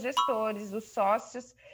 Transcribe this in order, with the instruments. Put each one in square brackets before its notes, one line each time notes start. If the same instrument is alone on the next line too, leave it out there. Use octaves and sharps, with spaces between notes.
[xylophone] B5 C#6 E6